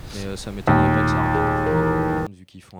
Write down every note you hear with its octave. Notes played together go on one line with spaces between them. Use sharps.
D#2 A#2 G#3 A3
G#4
E3 A#4